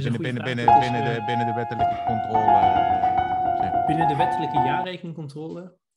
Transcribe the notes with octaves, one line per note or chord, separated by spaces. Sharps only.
F5 G#5
F5
F#5
F#5 A5
F5 G#5
F#5
F5
F#5
F#5
F#5
F#5
F5
F#5
F5
F#5
F5 G#5
F#5 A5
F#5 A5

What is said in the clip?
binnen, binnen, binnen, binnen, de, binnen de wettelijke controle, uh, zeg maar. Binnen de wettelijke jaarrekeningcontrole